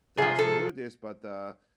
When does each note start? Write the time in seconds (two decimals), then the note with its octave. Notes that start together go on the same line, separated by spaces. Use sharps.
0.17 C3 F3 G#4
0.39 A4